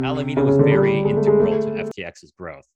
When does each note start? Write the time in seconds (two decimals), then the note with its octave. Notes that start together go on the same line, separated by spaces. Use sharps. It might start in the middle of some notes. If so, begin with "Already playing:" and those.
Already playing: C3
0.37 C#3
0.48 C#3
0.59 D3
0.71 G3
1.05 G#3
1.17 A3
1.27 G#3
1.40 A3